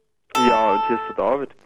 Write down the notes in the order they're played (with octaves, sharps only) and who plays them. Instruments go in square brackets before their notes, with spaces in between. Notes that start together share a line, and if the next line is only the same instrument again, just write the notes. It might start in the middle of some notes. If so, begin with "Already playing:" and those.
[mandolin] A4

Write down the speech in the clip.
Ja, und hier ist der David.